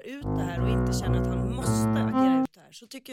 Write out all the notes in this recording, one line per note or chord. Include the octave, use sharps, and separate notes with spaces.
G#1
B1
B1
A2
C4